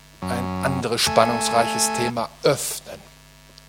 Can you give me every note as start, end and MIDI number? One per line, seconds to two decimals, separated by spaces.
0.22 0.81 42
1.06 2.09 57
1.06 2.09 80